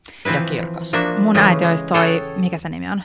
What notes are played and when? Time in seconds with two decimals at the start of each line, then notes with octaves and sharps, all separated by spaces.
0.25 E3 F3 C4 E4 B4
0.93 F3 A#3 D4 F#4 E5
1.34 C#3 E3 G#3 A3 C#4
1.63 G#3
1.94 G#4 A4 C#5 F#5 G5 A5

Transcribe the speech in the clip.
Ja kirkas. Mun äiti olisi toi, mikä se nimi on?